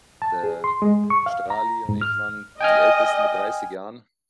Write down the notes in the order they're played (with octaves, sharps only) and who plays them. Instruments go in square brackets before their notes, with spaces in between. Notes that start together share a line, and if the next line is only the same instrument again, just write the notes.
[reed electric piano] A5
G#4
C6
G#3
C#6
F5
A#5
G#2
F6
[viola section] D#5 [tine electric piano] G5 G#5 F6